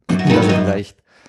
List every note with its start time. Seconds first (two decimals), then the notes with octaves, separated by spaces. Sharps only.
0.09 F#2
0.19 F#4
0.27 G#4
0.30 D#3 F#3 B4
0.42 C#5
0.49 F#2 D#5